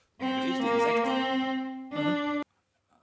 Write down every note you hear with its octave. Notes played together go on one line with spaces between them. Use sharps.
C4
A#3
C4
D4